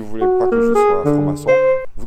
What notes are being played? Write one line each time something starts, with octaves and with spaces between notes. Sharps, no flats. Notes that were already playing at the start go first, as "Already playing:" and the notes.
F#4
A#3
G#4
D3
C5